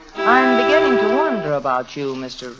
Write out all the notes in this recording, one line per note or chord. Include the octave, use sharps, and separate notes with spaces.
E4 G4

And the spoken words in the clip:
I'm beginning to wonder about you, Mr.